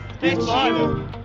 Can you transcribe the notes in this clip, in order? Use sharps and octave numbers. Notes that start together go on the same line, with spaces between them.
A2 F3 C4
A#3
A3
A#3
C3 D#3 G3 A#3